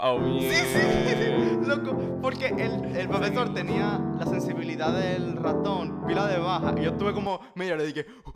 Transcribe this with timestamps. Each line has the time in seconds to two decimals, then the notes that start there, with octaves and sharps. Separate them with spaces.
0.16 E2 C3 F3
0.74 D2 D3 F3 A3 D4
1.32 A#2 A3 E4 A#4
1.91 F1 F2 C3
2.50 E1 D2 C3 G3
3.08 E2 D3 G3 D4
3.68 E2 D3 G3 A#3 E4
4.26 D2 C3 F3 A#3 D4
4.85 E1 E2 D3 F3 A#3
5.44 E2 D3 G3 D4 A4
6.02 E2 D3 A3 E4 G4
6.61 E1 E2 D3 A3 D4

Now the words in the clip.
Oh, bien. Sí, sí, loco, porque el, el profesor Seguimos. tenía la sensibilidad del ratón, pila de baja, y yo tuve como hora y dije,